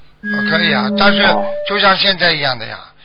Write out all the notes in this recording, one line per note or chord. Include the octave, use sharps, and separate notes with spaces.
G#3 G#6
D5